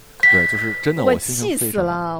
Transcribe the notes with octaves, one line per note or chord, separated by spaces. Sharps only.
B6